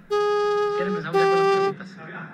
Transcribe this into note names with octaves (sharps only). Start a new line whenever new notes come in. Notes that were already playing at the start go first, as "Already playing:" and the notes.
G#4
G4